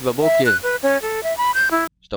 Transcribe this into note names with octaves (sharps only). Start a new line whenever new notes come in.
E5
F#6
B4
C#4
A4
E5
B5
G6
E4